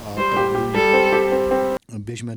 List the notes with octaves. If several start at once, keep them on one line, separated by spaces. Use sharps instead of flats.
G3 C5
G4
G4
G3 A4
C4
G4
C4
C4